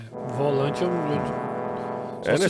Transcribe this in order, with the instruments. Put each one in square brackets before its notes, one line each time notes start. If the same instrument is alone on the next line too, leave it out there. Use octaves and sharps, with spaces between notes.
[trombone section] G2 B2 E3 G#3 A3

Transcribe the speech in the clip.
Volante, eu, eu- É, se né?